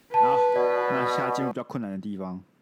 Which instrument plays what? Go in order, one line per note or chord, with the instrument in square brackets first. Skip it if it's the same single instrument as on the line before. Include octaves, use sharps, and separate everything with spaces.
[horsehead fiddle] B4 [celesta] A5
[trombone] B2 [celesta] D5